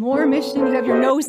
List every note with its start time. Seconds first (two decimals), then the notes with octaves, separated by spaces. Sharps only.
0.13 B3 C4 A4
0.33 C#4
0.56 B3 C#4 A4 C5
0.87 F#4 G4 A4 C5 D#5 E5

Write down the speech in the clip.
war mission, you have your nose